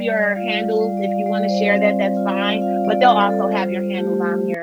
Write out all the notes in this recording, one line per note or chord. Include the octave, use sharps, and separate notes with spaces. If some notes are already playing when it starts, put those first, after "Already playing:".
Already playing: G3 D5
F4 F5
G3
D5
F5
G3 D5
D5
C5
C4
F4
F4 F5
D5
G3 A4
A4
F4 C5
A3 G4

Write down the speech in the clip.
your handles if you want to share that. That's fine. But they'll also have your handles on here